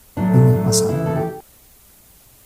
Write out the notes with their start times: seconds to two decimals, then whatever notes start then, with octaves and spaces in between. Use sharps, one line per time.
0.16 A2 F#3 A3 D4
0.52 A2 F#3 A3
0.89 D2 C#3 E3 E4
1.06 A4
1.16 G4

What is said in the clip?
en el pasado.